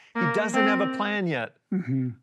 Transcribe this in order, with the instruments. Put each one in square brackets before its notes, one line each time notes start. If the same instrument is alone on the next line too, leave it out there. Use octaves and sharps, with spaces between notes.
[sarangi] A#3
C4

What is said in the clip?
He doesn't have a plan yet, mm-hmm.